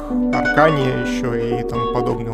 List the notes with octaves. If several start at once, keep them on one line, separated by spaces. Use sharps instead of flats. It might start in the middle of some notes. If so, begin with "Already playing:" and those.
Already playing: D4
B3
D4 F#5
F#5
D4 D5
C#5
G4 B4
B3
A#3
F#4
A#3 C#5
F#4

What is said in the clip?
Аркания еще и тому подобное.